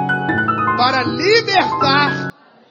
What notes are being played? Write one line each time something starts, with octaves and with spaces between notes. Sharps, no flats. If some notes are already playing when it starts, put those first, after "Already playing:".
Already playing: C#3 F#3 F#5 G#5
F#6
A2 E3 A6
F#6
E6
D#6
C6
C3 E3
G#5
A5
C6
C#3 F#3 E6
F#6
G#6